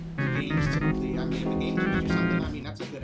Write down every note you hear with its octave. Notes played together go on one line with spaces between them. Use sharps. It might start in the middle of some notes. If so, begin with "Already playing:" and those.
Already playing: E3
C#3 G#3 C4 D#4 F#4
C3
C#3
D#3 E3
D3
C#3
D3
D#3 G#3 C4 D#4 F#4
E3
G#3 C4 D#4 F#4
E3 F#3
G3
F#3
F3 G#3 C4 D#4 F#4
A#3